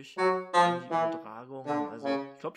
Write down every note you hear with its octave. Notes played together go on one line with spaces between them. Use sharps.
F#3
F3
E3
D3
C#3